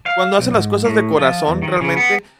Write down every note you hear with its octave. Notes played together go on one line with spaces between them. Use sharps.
F5
B1
G#2
A2
F3
E2
D#3
C#3
B3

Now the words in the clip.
cuando haces las cosas de corazón realmente,